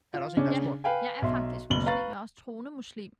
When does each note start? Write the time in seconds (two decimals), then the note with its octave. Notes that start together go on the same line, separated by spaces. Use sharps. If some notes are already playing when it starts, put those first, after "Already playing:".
0.14 F4
0.37 C#3 C#4 D4
0.84 B4 F5 G5 G#5
1.22 B1 E5 C6
1.70 F#1 B1 B5 F#7 G7
1.86 B4 F5 A#5 C#6 A6